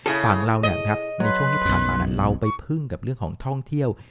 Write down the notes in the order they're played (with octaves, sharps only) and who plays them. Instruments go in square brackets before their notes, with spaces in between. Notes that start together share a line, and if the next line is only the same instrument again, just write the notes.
[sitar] C#3 [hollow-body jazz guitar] E4 G#4 A4
[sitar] D#5
[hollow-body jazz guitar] F#3 [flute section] B4 C6 F#6
[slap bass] B1 F#2
[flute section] C#6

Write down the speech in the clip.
ฝั่งเราเนี่ยครับในช่วงที่ผ่านมาเนี่ยเราไปพึ่งกับเรื่องของท่องเที่ยว